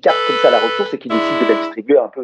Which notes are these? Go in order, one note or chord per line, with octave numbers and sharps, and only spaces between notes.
A4 B4
G#3 D4 E4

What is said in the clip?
capte comme ça la ressource et qui décide de la distribuer un peu.